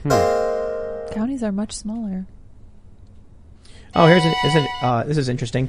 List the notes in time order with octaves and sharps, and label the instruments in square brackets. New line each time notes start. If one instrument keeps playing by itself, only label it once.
[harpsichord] G#3 A#3 C4 F5
[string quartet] F#5 B5